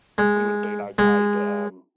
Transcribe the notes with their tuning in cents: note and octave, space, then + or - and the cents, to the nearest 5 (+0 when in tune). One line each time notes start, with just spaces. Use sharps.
G#3 -5
G#3 -15